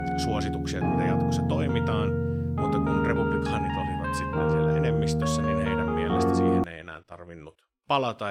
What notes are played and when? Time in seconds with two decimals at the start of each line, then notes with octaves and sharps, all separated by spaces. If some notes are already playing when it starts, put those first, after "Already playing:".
Already playing: D#2 C#3 F3 F#5
0.81 F2 C3 D#3 A#3 G#5
1.69 A#4
2.58 D#2 C#3 G#3 G#4
2.87 A#4
3.16 A#4
3.46 G#5
3.70 A#5
3.75 G#5
4.04 C5
4.33 D#2 D#3 A#3 A#4
5.22 C#5
5.44 C#5
5.66 A#4
5.88 G#4
6.10 F#2 F3 A#3 F#4